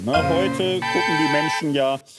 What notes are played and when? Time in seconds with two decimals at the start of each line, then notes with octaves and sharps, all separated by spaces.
0.13 F2 A#2 C#3 A#3 C5 F5 D#7
0.82 A4 G5 A5 B5 G6 C#7